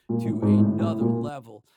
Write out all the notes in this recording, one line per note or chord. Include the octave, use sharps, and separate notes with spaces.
A#2
A2
G#2
A2
A2
A#2